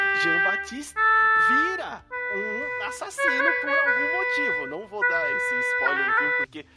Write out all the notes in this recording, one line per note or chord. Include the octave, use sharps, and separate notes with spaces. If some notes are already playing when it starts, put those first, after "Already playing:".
Already playing: G4
A4
B4
C#5
B4
C#5
B4
C#5
B4
B4
F#4
G4
A4
B4